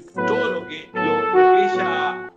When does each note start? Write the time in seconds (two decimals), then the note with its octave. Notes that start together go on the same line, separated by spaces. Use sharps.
0.16 A2 F#3 B3 B4
0.95 A2 F#3 B3 A4
1.34 F#4
1.74 A2 F#3 B3 F#4